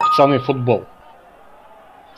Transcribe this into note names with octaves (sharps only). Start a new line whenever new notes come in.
A#5 D#6